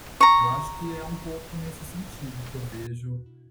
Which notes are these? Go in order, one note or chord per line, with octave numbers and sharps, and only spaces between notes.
A#5 C#6